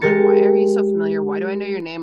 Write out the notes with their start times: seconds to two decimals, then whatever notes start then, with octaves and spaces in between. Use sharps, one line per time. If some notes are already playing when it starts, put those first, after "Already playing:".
0.01 G#3 G4 A#4 A6 C#7